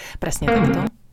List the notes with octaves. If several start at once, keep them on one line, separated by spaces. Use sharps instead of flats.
A3
A#3
A3
C3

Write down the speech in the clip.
Presne takto?